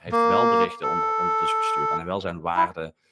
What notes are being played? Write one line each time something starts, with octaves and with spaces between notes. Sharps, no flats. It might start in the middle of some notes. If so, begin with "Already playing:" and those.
A#3
A4
E4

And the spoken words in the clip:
heeft wel berichten onder, ondertussen gestuurd en wel zijn waarde